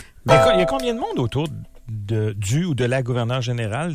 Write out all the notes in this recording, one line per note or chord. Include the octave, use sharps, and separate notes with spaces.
C4 A#4 E5 G5